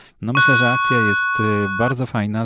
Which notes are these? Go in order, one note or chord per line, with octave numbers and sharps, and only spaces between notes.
C#6 F#6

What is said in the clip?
No myślę, że akcja jest e, bardzo fajna.